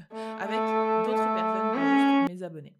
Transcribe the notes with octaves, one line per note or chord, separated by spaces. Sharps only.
A3
A3
A3
C#4